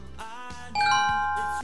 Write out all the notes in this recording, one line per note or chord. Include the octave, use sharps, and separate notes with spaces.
G#5
G6
F6
C6